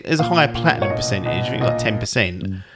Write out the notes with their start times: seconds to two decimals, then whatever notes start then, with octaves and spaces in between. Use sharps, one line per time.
0.19 A#2 F5
0.55 A#2
0.82 C#5
0.90 B2 D#5
1.26 B2 D#5
1.61 A#2 D#5